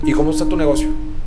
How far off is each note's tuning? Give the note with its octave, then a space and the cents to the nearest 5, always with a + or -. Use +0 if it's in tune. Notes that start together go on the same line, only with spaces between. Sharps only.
D#4 -20